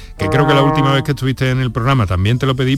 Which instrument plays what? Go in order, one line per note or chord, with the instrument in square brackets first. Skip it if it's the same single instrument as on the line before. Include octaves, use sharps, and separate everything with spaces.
[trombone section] D#3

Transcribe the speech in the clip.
que creo que la última vez que estuviste en el programa también te lo pedí,